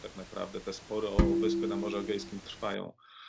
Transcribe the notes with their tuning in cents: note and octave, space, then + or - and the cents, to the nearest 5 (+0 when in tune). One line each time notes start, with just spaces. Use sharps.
G3 -30 E4 +45